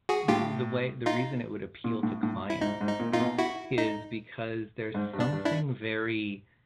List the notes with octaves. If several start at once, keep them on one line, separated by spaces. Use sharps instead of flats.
F#4 G#4
A2 F4 G4
D#4 F4
A#2
A2
A2
E4
G#2 D#4
G#2
D#4
A#2
A#2 D#4 F4
B2
E4 F#4
D#4
G#2
G2
D4
G2
D4 E4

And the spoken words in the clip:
the way the reason it would appeal to clients is because there's something very